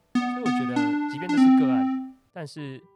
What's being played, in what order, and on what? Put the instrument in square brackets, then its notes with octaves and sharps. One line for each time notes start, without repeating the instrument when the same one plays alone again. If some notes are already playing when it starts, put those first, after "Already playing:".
[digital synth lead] B3
B3
D4
D4
C4